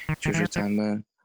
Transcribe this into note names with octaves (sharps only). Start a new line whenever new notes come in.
D#3
D#3
E3
F3
F3